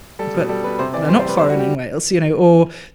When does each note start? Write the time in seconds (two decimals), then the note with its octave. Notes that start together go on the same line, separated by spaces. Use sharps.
0.19 G3 A4
0.34 B2
0.49 G3 A4
0.64 B2 B4
0.79 C3 C5
0.94 E3 D5
1.09 G3 C5
1.19 C5
1.24 G3 B4
1.39 G3 C5
1.49 F#4
1.54 G3 G4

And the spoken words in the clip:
but they're not foreign in Wales, you know, or